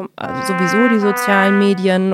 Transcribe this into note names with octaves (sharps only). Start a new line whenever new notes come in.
C4
B3